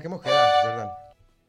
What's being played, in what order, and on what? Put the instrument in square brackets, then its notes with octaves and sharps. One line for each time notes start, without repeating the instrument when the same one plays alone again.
[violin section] D5 F#5